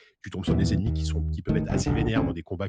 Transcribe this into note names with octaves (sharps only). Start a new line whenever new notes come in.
D#2 A#2 E3 B3
D#2
A1 D#3 A3
F1 G2 C3
D#1 B1 D3
A1 D2 C4 C#4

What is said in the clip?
Tu tombes sur des ennemis qui, sont, qui peuvent être assez vénères, dans des combats